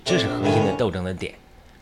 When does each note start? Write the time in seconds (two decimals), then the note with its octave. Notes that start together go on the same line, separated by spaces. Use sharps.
0.06 C3 A4 D5
0.24 A#1
0.43 D2 G2 D#3 E4 G#5
0.62 C#4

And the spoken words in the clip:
这是核心的斗争的点。